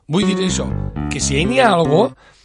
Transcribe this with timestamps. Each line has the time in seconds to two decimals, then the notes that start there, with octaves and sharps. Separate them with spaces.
0.23 F#3
0.49 C2
0.70 G1
0.96 D2
1.21 C#2
1.45 C3
1.85 C3